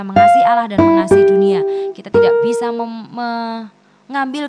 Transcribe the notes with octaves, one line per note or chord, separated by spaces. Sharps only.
F5
E4
G4
A#4